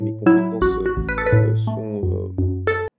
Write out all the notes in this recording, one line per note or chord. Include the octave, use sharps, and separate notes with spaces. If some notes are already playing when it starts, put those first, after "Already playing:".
Already playing: A2
F#3 E4
A1 F#4
F#4
A1
B4
A4
B4
A2
A3
F#2
F#2
A4